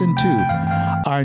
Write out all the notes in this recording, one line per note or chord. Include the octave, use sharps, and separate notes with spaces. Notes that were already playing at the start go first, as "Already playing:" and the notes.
Already playing: C3 F3 A3 C4 B5
G5
G5
G2 E3 A3 C4 F5
G5
F5